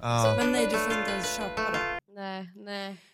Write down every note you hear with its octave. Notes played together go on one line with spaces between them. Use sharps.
B4 C#5
D4
B4 D5
A3
F4
B4
B4
B4
A3
F4